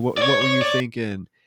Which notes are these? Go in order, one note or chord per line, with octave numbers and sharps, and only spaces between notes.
D5
C#5
C#5
D5